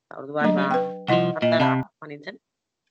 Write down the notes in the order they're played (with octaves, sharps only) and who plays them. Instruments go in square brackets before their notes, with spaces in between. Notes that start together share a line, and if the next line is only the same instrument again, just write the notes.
[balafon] F#3 D4 D#5
B4 G5
[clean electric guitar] C2 F3 [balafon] E4 D#5 F#5
[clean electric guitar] A#2 [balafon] D#5
[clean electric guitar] C3 [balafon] F5 A5 B5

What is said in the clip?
Orduan ba hartara joan nintzen.